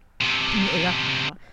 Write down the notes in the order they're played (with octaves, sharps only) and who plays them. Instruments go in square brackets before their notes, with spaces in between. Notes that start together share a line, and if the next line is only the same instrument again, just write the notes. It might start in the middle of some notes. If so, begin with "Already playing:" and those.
[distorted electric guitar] C3 B3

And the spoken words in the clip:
に描くものは